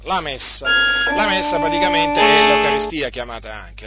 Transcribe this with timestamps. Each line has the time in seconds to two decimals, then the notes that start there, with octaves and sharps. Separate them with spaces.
0.64 F6 G#6
1.09 D4
2.16 A3 G#4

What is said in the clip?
La messa. La messa praticamente è l'Eucaristia chiamata anche.